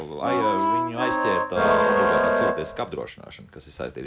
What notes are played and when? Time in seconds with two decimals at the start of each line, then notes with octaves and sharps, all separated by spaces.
0.23 F#3 C#4
0.41 E4
0.97 C4 D#4 C#5
1.56 G#3 A3 B3 A#4 C5 C#5